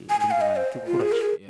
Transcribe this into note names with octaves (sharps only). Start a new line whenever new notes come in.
G#5
G#5
F5
D#5
C5
F4
G#4
A#4
G#4